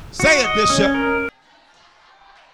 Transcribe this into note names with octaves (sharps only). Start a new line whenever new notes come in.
F#4
D#5
C#4
A#4